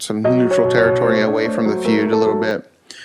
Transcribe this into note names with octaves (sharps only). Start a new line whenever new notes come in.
F#3 D#5
F#3
C#5
B2
C#5
B2
A3 C5
D4
A3
F#3
A3 A#4
A3
A4
F#3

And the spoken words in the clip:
some neutral territory away from the feud a little bit.